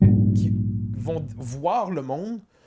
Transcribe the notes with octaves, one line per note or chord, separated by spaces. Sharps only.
A#1 G#2 G3